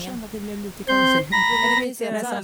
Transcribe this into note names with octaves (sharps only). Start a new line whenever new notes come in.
C4 C6 G6
A#5 B5 A#6